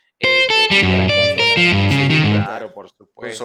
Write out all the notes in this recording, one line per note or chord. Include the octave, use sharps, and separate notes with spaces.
C5
A4
G3
F#2
D5
A#4
F3
G2
C#3
D#3
G#2